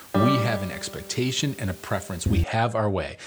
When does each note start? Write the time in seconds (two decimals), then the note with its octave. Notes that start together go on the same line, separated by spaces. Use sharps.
0.14 G3
2.26 E2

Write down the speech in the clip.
We have an expectation and a preference. We have our way.